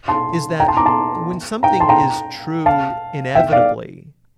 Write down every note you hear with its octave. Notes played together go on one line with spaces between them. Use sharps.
A5 C6
G5 A#5
A5 C6
A#5 D6
A5 C6
G5 A#5
A5 C6
G5 A#5
F5 A5
E5 G5
D5 F5